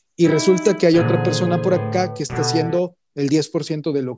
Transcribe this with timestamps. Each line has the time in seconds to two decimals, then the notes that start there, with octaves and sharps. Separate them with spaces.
0.25 G3 D#4 E4
0.94 A#2 D3 E3 G#4 C5
1.71 A2 B4
2.30 B2 D3 G3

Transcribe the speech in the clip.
y resulta que hay otra persona por acá que está haciendo el 10% de lo